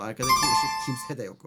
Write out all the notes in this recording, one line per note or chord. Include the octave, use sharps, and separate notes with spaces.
D6
C6
D6
A5